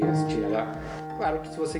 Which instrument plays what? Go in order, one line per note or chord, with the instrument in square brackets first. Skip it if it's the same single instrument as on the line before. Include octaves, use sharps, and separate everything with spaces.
[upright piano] D#3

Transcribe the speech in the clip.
e assistir ela. Claro que se você